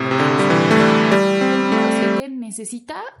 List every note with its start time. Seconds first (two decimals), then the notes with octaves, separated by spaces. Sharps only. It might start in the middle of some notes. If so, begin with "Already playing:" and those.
Already playing: A2 C3
0.11 C3
0.20 D3
0.39 G3
0.50 E3
0.71 A3
0.80 G3
1.12 G3
1.41 C4
1.72 A3
2.02 G3